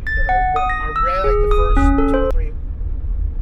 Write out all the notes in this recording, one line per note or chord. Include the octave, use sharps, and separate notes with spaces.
A6
F#5
D#6
A#6
E6
G#4
D#6
C#4
A4
C5